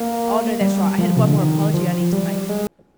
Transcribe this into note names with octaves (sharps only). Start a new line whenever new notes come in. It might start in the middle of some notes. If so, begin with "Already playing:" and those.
Already playing: A#3
G3
F3
C3
D3
D#3
F3
G3
G#3